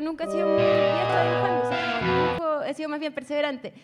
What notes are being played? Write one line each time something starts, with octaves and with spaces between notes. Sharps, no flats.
G3 D#5
A#2
B3 F#5 G#5
E4 F4 F5
F2 B2 B4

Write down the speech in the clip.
nunca he sido muy diestra dibujando, o sea, como dibujo he sido más bien perseverante